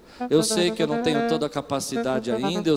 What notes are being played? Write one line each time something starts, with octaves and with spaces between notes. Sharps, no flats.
B3
A3
A3
G#3
A3
A3
A#3
B3
A#3
A#3
A3
A3
G3
G#3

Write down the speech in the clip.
eu sei que eu não tenho toda a capacidade ainda, eu